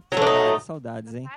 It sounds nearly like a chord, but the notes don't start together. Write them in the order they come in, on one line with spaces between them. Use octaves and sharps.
F#3 A3 D4 D#4